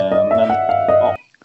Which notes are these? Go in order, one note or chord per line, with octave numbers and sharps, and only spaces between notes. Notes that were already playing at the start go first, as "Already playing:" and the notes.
Already playing: D5
D#5
E5
F#5
F5
D#5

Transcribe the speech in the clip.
Eh, men ja,